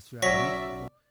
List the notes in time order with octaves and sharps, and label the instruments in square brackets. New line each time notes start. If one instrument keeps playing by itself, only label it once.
[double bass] B1 [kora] F#3 C#4 [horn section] D5 E5 [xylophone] C#6 A#6 B6